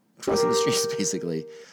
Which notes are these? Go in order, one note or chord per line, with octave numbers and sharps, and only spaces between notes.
G4 A#4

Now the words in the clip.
crossing the streets basically